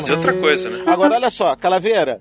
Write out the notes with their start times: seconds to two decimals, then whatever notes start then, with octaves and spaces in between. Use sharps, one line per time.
0.09 E3
0.24 F#3
0.87 E4
1.03 D4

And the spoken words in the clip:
fazia outra coisa, né? Agora, olha só, Calaveira.